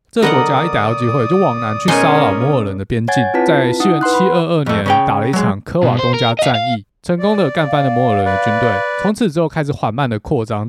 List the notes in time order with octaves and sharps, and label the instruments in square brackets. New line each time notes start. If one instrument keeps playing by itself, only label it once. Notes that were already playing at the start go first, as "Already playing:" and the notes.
[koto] D3 F#3 B3 [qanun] A#4 D#5 F#5 [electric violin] D5 D#6
[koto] B2 G#3 D#4 [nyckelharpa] C#4 A#4 [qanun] D#5 G#5 C6
[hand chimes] C#5 F#5 G#5 G#6 A6
C4 E4 F4 B4 A5 B6
D#4 E4 F#5 D#6
B4 F#5 C6 F#6
B5
[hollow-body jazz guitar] F2 A3
C#3 C#4 G5
F#3 G#3
[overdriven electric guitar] B2
C5
A#4
D#5 F5
F5
[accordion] D5
[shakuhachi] F5
[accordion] B4 D5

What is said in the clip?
这个国家一逮到机会就往南去骚扰摩尔人的边境，在西元七二二年打了一场科瓦东加战役。成功的干翻了摩尔人的军队，从此之后开始缓慢的扩张。